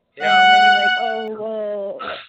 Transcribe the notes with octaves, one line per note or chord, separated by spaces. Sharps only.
F#5